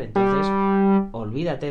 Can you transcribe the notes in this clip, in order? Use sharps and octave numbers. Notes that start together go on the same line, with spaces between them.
G3